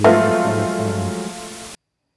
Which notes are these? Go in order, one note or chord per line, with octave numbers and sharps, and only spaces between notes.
F3 F#3 G#3 A3 B3 F4 E5